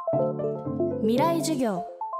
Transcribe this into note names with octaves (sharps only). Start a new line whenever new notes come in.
D3 F#3 A3 E5
D5
G2 D3 A3 C4 C5
B4
D3 G3 C4 C5